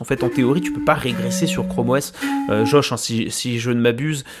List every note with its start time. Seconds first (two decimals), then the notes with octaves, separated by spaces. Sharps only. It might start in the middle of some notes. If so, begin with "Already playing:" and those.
0.17 F4
0.31 D4
1.08 F#3
2.21 C#4